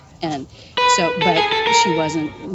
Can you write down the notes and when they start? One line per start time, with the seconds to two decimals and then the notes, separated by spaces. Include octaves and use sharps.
0.78 B4
1.22 A4
1.38 G#4
1.52 A4
1.67 A#4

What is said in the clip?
and so but she wasn't.